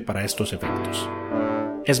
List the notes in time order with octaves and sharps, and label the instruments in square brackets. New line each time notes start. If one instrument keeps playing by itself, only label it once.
[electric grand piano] G2 B2 E3 [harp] A3 E4
[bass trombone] A2 [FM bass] D4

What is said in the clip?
para estos efectos. Es